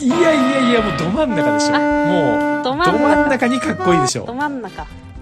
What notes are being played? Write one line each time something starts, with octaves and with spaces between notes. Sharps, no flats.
A#3 C#4 D#4 E4 D#5 E5
D4
D4
D#5
F#4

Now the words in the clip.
かいやいやいやもうど真ん中でしょあもうど真ん中。にかっこいいでしょど真ん中。